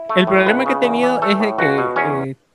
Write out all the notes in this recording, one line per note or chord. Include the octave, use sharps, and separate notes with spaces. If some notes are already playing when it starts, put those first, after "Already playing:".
Already playing: E4
A3
A2
C#2 B4
C#3
E2
E3
A3 A4
A2
C#2 F#4
B2
E2 C#4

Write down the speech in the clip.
El problema que he tenido es de que eh,